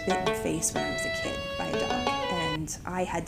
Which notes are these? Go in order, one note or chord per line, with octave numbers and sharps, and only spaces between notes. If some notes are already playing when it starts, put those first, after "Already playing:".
Already playing: E5
F#3
A3
F#3 E5
C#5
A3 C#5
B3
C#4
B4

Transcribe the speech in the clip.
bit in the face when I was a kid by a dog, and I had